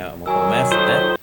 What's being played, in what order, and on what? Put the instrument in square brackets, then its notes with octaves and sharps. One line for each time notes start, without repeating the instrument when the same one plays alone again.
[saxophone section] D#3 F#3 [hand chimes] G#5 E6
[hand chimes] F4 A4 [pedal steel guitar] C5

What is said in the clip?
É uma promessa até,